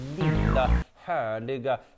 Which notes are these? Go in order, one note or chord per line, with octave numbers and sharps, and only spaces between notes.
D#3
G#1
A#1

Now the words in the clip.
lilla härliga